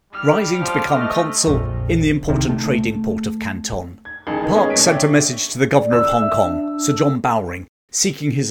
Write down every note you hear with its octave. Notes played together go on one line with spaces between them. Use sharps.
G3 D6 F6
F3
A3 D#5
A#1 F2
C2 C3 D#3
A3
G#6
A1 D#3 G#4 A5
D#1 A#3 B3 D#4
G#3 B3 C#4 G#4 C#5 D#5
B2 F#3 B6 D7
D4 C#5 D5 E5 G5
D5
E6
E5
D4